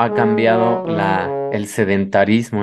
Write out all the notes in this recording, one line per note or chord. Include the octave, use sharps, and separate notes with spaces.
G#3
F#3
E3
C#3